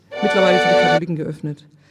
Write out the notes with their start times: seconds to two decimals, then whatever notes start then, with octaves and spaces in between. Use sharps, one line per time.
0.17 B3 F#4 A4 D5 F#5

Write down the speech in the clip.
mittlerweile für die Katholiken geöffnet,